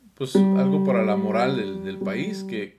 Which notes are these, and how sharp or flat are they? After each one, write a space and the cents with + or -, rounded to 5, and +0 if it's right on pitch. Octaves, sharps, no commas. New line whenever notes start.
G3 -25
G3 -30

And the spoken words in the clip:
pues, algo para la moral del, país, que,